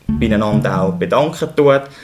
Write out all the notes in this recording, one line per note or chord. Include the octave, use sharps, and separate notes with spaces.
D2 A3
G#3
C#3 A3
F3